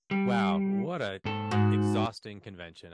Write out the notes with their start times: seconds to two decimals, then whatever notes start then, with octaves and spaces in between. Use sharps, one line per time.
0.11 G3
1.25 G#2 A4
1.51 G#2 F#4